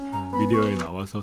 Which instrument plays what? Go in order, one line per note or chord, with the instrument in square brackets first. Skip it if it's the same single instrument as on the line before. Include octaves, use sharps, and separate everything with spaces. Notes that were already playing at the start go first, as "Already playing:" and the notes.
Already playing: [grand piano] C#4
[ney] A#5
[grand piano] B3 [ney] B5
[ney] C#6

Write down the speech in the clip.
어, 미디어에 나와서